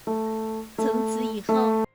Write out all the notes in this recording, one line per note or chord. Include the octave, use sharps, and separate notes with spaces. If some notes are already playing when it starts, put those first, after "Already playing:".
A3
A3
A3